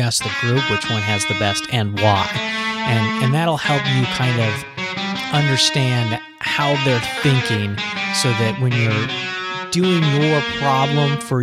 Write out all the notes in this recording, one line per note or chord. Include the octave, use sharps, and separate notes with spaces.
C4
C#4
D#4
D#4
A#3
G#3
A3
G#3
G3
F#3
E3
C#3
F#3
G3
C4
D#4
D#4
E4
D#4
D4
C4
A#3
B3
B3
A#3
G#3
G3
C#3
C3
F#3
F#3
G#3
A#3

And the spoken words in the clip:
ask the group which one has the best and why, and and that'll help you kind of understand how they're thinking, so that when you're doing your problem for